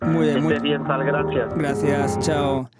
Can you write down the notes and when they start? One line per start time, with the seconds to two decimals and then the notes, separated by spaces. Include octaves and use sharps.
0.02 A#1 A#3
0.18 A#2
0.35 A#2
0.51 A#1
0.68 D#3
0.85 D#3
1.01 D#3 G3
1.10 G#3
1.18 D#2 G3
1.34 A#1
1.51 A#1
1.68 G#2 G#3
1.83 G#2 G3
1.96 G#3
2.02 F2
2.18 C3
2.34 G3